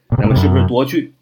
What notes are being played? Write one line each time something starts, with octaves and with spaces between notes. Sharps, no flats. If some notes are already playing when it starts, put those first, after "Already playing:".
A#2
C3
A2
C3
F#2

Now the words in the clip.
那么是不是夺去？